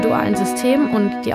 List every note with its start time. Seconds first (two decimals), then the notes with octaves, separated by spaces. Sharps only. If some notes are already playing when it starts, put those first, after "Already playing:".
Already playing: B3 D#4
0.33 B3 F#4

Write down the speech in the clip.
dualen System und die